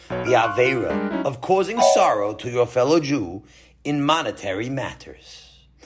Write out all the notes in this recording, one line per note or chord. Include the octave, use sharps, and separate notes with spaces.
B1 B2 C#5
E4 D#5 F6 D7
F5 C6 C#6 F#6
F4
G3 G#3 D4 G4 A#4
F#3 C#4 D#4 E4
C#5 D#5 E5 F#5 G5 B5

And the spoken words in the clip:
the avera of causing sorrow to your fellow Jew in monetary matters.